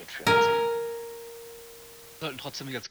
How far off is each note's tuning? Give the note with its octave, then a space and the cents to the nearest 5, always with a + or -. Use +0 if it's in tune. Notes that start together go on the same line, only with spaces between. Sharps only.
A#4 +0 G#5 +0